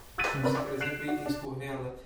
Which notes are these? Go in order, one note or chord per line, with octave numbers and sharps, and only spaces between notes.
E6 F#6 G#6 A6 B6 D#7
C4 A#4 B4 D5
D5
F#6 C7 D7 E7 F7
F#4 D5
D4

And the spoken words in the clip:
Assim, por exemplo, itens por venda.